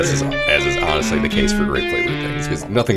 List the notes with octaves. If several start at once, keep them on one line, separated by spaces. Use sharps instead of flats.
C#3
D5
F4
G4
A2
G#3
F4
D3